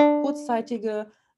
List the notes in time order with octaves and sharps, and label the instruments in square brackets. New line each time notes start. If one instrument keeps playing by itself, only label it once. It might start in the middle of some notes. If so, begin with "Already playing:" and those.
Already playing: [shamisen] D4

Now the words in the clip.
kurzzeitige